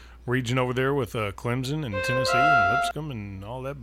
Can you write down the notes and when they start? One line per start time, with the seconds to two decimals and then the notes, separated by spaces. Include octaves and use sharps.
1.93 C5
2.28 E5 F5